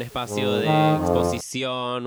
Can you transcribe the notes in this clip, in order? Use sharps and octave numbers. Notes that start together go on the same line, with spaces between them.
G#2
D#3
F2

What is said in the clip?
espacio de exposición,